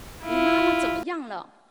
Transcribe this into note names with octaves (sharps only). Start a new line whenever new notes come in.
E4 F4